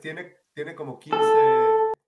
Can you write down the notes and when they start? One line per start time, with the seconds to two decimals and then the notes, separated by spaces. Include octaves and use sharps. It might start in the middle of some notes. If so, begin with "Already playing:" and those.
1.13 A4